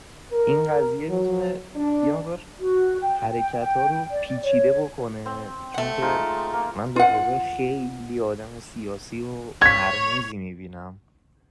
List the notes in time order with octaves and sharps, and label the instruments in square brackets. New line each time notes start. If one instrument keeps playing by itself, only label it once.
[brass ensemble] A#4
F#3
D4
[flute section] F#4
G5
G5
G5
D5
C#5
[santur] C4
[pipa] A3 F#5
[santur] G#3 D#4 F4
A#3
[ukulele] F4 F#5
[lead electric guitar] C#5 [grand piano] G#6 B6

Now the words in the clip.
این قضیه می‌تونه یه مقدار حرکت ها رو پیچیده بکنه چون که من لاپورتا رو خیلی آدم سیاسی و مرموزی می‌بینم.